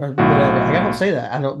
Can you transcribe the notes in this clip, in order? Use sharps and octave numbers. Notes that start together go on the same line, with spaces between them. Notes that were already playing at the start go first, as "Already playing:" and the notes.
B1 A2 F#4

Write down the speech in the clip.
or whatever. Like I don't say that. I don't.